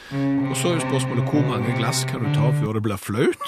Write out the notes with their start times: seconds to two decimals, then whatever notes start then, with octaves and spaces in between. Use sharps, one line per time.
0.12 C#3
0.41 C3
0.72 C3
1.33 B2
1.63 C3
2.24 D3